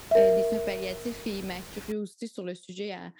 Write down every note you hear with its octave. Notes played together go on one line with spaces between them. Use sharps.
A#4 E5